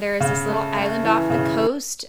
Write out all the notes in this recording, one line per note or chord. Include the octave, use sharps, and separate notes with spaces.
C#3
A3
A3
E3
C#3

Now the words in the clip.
there is this little island off the coast